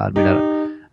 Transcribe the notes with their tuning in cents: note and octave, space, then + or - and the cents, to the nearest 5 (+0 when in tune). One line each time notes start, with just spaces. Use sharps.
D#4 -20 G4 +0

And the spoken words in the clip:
armáda, Eh,